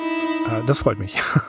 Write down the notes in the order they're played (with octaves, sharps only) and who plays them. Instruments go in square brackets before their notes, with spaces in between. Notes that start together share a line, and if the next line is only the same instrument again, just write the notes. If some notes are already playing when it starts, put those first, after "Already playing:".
Already playing: [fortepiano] D#4 [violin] E4
[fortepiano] D#4